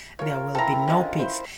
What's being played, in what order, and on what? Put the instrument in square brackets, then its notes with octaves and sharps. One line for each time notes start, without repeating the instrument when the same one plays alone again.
[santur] F4 A#4 [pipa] C#5
[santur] C4 E4 [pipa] A4 A#5
[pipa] D3 G#3 [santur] C#4 F4
[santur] E4 C5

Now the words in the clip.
there will be no peace.